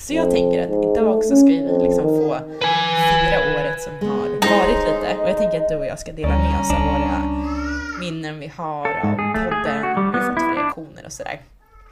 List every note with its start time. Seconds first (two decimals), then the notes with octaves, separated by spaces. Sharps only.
0.11 F2
0.68 G#2
0.99 A3
1.30 C#4
1.64 F2
2.02 D#3
2.61 B4 G#5
4.01 G#3 B3
4.42 G#3 D#4 E4 A4 C5
4.64 C#5
4.86 D#5
6.24 D2 G3 C#4 D5 A#5
6.70 C#2 D4
8.85 A4
9.03 G#2
9.19 G#4
9.34 A3
9.52 G#4
9.66 A3
9.83 F#4
9.97 G3
10.14 B3
10.37 E4
10.57 D4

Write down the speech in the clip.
Så jag tänker att idag så ska vi liksom få fira året som har varit lite och jag tänker att du och jag ska dela med oss av våra minnen vi har av podden och vad vi fått för reaktioner och sådär.